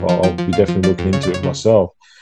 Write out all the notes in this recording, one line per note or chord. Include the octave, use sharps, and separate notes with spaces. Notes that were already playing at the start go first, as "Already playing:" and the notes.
Already playing: F2
F3
F3 G5
F3
F2 F5
F3
F3 D5
F2
C#3 C#5
F2 D5
C#5
C#3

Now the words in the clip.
I'll, I'll be definitely looking into it myself